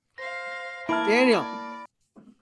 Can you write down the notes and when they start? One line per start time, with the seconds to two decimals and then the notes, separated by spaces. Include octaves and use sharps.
0.18 C5 F5 A#6
0.52 A#6
0.89 A#3 E4 A5 B5 F6 G#6 D7
1.33 D5